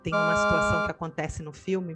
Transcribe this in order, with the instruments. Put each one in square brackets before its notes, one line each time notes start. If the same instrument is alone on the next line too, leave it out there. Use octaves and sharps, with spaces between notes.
[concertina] G#3 D6 F6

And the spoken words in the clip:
Tem uma situação que acontece no filme.